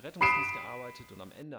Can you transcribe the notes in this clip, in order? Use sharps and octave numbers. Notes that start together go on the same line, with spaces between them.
B5 D#6 C7 D7 E7